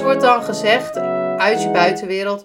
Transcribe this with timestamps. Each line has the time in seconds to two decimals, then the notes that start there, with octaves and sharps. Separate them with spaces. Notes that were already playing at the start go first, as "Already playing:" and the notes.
Already playing: E3 G#3 C#4 C#5
0.37 C#3 E3 A3 D#5
0.93 C#3 F#3 B3 E5
1.49 E3 G#3 D#4 F#5